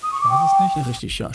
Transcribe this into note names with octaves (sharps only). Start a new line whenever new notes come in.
D#6
C#6
D6
G5